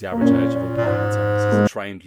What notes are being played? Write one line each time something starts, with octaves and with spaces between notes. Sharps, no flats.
A#3
A#2 C#4
A#2
A#2
G#2
G#3